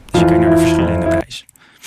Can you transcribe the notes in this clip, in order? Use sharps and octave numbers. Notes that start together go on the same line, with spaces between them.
F2 E3 F4
E4
F2 E3
E4